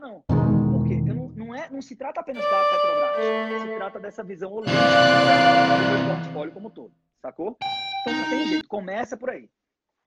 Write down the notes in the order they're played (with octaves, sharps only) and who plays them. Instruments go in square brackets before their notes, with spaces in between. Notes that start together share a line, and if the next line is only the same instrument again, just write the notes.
[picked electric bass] E2 B2 D#3 G#3
[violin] D5
A3
[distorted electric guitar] E3 C4 [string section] D5 F5 F#6
[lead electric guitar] G5
D#4